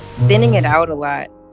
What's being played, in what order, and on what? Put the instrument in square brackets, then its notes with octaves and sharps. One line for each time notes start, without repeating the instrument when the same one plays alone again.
[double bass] B2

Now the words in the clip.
thinning it out a lot